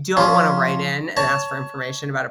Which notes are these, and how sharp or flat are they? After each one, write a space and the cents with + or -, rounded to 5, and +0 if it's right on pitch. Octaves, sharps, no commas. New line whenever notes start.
F3 +5 C#4 +15
C#5 +15 A5 +0